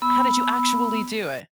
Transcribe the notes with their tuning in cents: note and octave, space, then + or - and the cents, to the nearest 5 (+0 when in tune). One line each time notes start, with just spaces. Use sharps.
B3 +0 B5 +0 E6 -15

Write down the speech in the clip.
How did you actually do it?